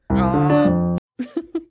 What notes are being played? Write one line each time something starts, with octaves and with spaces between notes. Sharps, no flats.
C2
D3
D4
F2